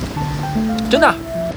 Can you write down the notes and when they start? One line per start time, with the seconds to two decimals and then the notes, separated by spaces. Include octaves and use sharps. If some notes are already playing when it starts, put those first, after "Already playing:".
0.16 D3 A5
0.43 G5
0.55 A3
0.69 F5
0.95 E4 E5
1.35 F3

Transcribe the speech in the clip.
真的，